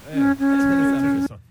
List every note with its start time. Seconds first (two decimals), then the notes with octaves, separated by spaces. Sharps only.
0.14 C#4
0.39 C#4